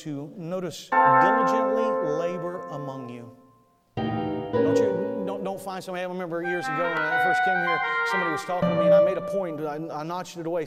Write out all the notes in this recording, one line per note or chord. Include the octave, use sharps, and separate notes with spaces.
C4 A4 F5
D2 E3 D#4 G4 F5 G5
C#4 G4 A#4 B4
G5
C4
A#4
B4
F#5
F#5
G5
C6
A#4
G4
F3 D5